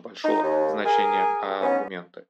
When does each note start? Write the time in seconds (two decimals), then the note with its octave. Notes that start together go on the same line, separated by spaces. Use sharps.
0.24 D#4
0.42 D#2
0.85 G#4 A#4 G#5
1.61 G#2 B3 C#4